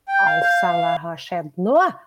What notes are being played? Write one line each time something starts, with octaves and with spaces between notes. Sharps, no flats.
G5
G6
F5
F5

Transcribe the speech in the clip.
Altså, hva har skjedd nå?